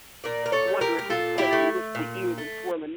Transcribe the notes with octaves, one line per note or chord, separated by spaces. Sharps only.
A#2 A#4 D5
A#4
A4 C#5
A3
G4 A#4
A#4
A#2 F4 A4
E4 G4
A3
A#2
A3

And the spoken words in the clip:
Wondering who's pressing lips to ears and swirling